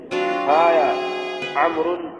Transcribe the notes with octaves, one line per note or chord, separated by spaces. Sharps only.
F#3 C4 D4 F4 F#4
G#4
B4